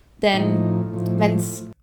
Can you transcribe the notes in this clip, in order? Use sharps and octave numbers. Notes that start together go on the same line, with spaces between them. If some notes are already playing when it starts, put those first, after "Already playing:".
A2 F3 D#4
A2 F3